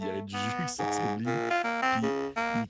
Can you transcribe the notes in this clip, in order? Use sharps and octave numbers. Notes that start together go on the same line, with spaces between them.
A3
B3
G#2
A#2
F4
A#3
C4
C#3
A#3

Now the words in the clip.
il y aurait du jus qui sortirait de lui. Puis il est